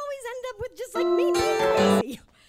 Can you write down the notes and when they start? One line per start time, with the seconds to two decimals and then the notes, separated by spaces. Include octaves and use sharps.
0.95 F4 E5
1.35 G4 A4 A#4
1.59 F#3 C5 C#5 E5 A5 C6
1.77 G2 G3 G#3 E4 D5 F#5